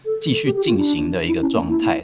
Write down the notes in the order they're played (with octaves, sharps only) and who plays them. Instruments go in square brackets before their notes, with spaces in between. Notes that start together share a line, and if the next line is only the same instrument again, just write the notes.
[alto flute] A4
G4
G4
F4
D4
E4
C#4
A#3
E4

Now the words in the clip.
继续进行的一个状态。